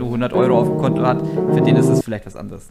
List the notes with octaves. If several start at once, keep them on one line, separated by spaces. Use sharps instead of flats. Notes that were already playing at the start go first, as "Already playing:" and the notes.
Already playing: A3
F#3 A3
D#3 F#3
D#3
E3 G3
F#3 A3
D#3 F#3
C3 E3
F#3
C3 E3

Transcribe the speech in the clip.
nur 100 Euro auf dem Konto hat. Für den ist das vielleicht was anderes.